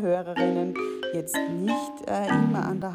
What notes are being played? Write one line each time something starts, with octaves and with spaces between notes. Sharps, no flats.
C4 D#4 A#4 C5 F5
F#4 G#4
C5
C#4 E4 D5 D#5
D4 D5 G#5 C6
D#3 G3 A#3 C4 D4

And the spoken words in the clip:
Hörerinnen jetzt nicht äh, immer an der